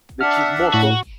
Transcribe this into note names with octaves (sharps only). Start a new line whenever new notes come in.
D4 E5 F#5 F6
A2 F#4